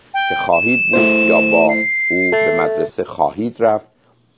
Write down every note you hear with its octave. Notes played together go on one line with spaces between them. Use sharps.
G5
E7
A3 E4 C5
C7
A4 E5 A6